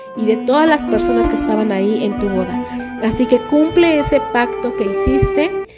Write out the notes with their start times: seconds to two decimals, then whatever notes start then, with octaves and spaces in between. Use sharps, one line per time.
0.16 B3
0.87 F4
1.24 D4
1.58 B3
3.01 A4
4.44 G4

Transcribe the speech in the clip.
y de todas las personas que estaban ahí en tu boda. Así que cumple ese pacto que hiciste